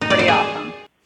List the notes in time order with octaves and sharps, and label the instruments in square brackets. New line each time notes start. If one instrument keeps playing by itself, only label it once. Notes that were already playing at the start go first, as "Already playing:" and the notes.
[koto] D#4
D5
C5
G#4